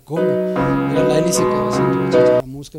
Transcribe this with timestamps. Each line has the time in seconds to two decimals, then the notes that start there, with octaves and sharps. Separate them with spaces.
0.16 F#3 D#4 B4
0.56 C#2 C#3 B3
0.96 F#3 B3 D#4 B4
1.35 B2 G#3 B3
1.73 C#2 C#3 F#3
2.13 B2 B3 D#4 B4